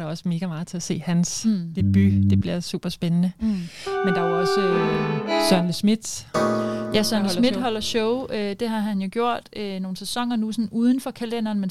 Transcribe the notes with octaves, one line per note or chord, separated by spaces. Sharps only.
G2
G4 F#5
G#3 A3 B3 A4
D4 E4 G#4
A#2 A3 B3 C#4 D#4 G4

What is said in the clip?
da også mega meget til at se hans mm. debut. Det bliver super spændende. Mm. Men der er jo også uh, Søren Le Schmidt, Ja, Søren Schmidt holder show. Uh, det har han jo gjort uh, nogle sæsoner nu, sådan uden for kalenderen, men